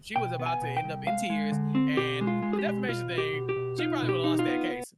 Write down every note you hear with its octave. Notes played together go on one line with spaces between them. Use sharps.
B2 G5
B3
G#5
B2
G5
C2
G#3 F5
G#3
D3
C4
B2 G4
G#3
F4
G#3
G#4
G4
B2
B2 F4
B2
G4
B2
G4
B2
D#4 F4
B2
G4
D#4
F4
B3